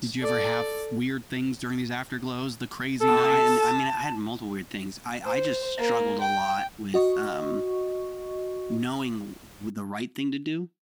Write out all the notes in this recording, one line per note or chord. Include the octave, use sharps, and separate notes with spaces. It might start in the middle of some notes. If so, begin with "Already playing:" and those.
A4 D5
A4 A5
C5
A#3
G5
F#4 D#5 C#6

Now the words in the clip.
Did you ever have weird things during these afterglows, the crazy Oh, I, nights? I mean, I had multiple weird things. I, I just struggled a lot with um, knowing the right thing to do.